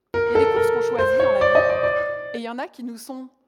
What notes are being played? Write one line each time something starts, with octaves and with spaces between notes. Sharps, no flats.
A#4
A4
A#4
C5
C#5
D5
D#5
D5
D5